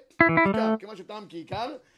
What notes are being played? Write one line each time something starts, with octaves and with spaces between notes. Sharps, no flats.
E4
E3
E4
G3
A3